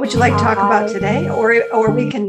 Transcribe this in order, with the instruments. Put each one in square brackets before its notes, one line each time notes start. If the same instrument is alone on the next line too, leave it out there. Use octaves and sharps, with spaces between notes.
[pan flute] G#4
[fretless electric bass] G2 D3 F3 C4 [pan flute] A#4
[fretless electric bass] G2 D3 G3
D3 G#3 D4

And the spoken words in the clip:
would you like to talk about today, or or we can